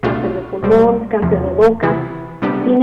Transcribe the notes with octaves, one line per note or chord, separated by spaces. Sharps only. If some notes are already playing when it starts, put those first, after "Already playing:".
C2 B2 A3 D4 F4
C2 B2 G3 C4
E2 C3 F3
C3 E3 B3 E4
C3 G3 B3 D4 G4